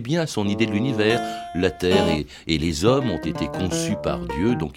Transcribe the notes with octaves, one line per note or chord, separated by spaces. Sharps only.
A2
F4
D2 E3 G#3 D4
D3
D#4
F3
D3
D#3
E3
D2
F3
A#4
D#3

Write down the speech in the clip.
bien à son idée de l'univers. La Terre et, les hommes ont été conçus par Dieu, donc